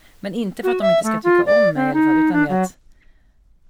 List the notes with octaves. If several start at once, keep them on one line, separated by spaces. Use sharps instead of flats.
F#4
E5
A3
F4
D5
C4
D#4
D4
F#3